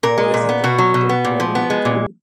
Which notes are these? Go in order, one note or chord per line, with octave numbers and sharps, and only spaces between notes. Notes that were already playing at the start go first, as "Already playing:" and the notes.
A#2 A#4
G#3
A#2
B3
B2 F#4
F#3
B2
B3
A#2
F3
B3
G#3
A#2